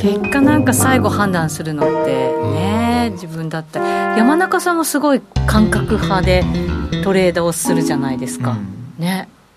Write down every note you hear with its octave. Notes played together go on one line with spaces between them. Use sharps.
G#3
F#4 D#7
G#2 B2 C4
G1 F#5 D6 F6
E3 A#4 D#5
G3 F4
C2
F3
C3
D2
E3
C2
E2
F3
D2
E3
B3 C#4 E4 G#4